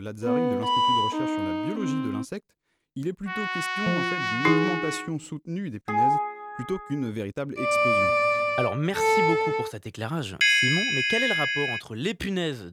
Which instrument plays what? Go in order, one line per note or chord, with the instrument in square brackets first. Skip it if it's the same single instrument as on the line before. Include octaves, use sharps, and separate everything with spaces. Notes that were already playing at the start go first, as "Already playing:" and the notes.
[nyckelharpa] B3
B5
D#4
C4
[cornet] F#4
[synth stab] F3
[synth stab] E3 G#4 [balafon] D#4
[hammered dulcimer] G#4
[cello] D5
A4
[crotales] G#6 C7 C#7 D#7 F#7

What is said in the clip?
Lazzari de l'Institut de recherche sur la biologie de l'insecte, il est plutôt question en fait d'une augmentation soutenue des punaises plutôt qu'une véritable explosion. Alors merci beaucoup pour cet éclairage, Simon, mais quel est le rapport entre les punaises